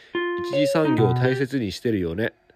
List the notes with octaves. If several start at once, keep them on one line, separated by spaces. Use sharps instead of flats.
F4
C#5
D#4
B2
G4